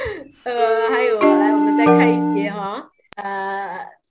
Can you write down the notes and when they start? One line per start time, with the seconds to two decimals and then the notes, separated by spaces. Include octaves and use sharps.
0.57 A4
1.21 D4 F4 G4 D#5
1.86 F3 A#4 F#5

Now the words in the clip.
呃，还有，来，我们再看一些哈，呃，